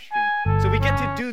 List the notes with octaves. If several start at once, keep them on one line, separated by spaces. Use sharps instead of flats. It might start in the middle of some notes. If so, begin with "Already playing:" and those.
G#5
G1 A4
C#4